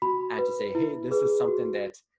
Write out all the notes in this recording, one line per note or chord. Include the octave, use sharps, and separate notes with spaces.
F#4 B5
B4
E4
G#4 B4
F#4